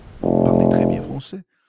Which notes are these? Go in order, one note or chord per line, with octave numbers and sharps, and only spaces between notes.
F1